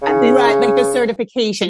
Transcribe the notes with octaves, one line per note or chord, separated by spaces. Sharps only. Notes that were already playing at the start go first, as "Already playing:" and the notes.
C#3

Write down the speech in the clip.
And then right, like the certification.